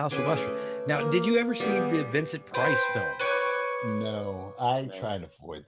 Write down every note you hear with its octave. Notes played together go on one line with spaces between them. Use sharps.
C#4 G#4 B4 D6
A3
A#3
G3 B3 G4 G#4
B4 C5 G5
B4 C#5 C#6 D6